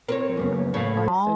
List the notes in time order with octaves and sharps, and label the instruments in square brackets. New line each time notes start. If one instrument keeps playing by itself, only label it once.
[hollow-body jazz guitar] C4 [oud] A#4 B4 C#5
[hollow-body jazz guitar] F#2 A#2 C#3 [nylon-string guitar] A#3 B3
[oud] A2 [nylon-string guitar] A3 [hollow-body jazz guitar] C#5 F5